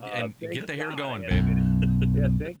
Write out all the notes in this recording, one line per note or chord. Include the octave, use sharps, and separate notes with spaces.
B1 F#2